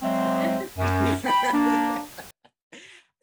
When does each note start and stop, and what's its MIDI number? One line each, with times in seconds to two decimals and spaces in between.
0.02 0.56 54
0.02 0.56 56
0.02 0.56 60
0.02 0.56 72
0.02 0.56 76
0.77 1.12 42
1.26 1.47 79
1.26 1.47 83
1.52 1.99 58
1.52 1.99 62